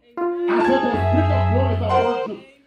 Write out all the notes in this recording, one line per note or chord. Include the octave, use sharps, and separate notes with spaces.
F4
G#4 A5 G#6
F#2 E5
A#4 C5 F#5 C6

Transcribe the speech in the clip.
Amen. I said the spirit of glory is upon you.